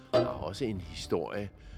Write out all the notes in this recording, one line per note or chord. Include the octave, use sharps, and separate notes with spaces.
B2 C4 D#4 F4 E5 G5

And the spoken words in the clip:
har også en historie